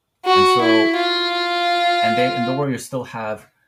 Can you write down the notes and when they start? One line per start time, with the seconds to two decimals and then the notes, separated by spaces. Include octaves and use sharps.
0.25 F#4
0.61 E4
0.97 F4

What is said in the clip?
And so, and they and the Warriors still have